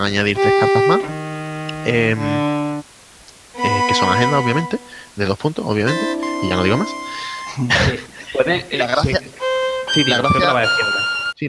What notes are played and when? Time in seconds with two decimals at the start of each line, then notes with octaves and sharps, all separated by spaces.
0.36 G4
1.04 D#3
2.17 D3
3.56 B3 B5
5.87 C4 D4 E4 C5 A6 B6
6.23 C6
9.41 C5
9.88 G6
10.24 D6
10.64 F6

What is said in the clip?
a añadir tres cartas más. Em, eh, que son agendas, obviamente, de dos puntos, obviamente, y ya no digo más. Sí. La eh, gracia- sí. Sí, la digo, gracia- ¿qué te va a decir ahora? Sí,